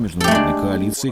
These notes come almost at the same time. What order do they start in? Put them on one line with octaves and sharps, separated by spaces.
A4 G4 A3 G#3 D4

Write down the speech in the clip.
международной коалиции